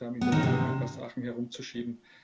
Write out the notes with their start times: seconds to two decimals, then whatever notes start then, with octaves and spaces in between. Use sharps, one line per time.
0.21 B3
0.32 D#3
0.43 C3